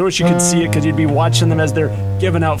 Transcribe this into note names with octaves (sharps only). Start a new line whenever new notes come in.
F3
G#2
A#2
G#2
G2